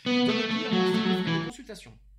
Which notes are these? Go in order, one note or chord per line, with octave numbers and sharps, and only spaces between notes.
B3
A3
A3
F#3
A3
F#3
E3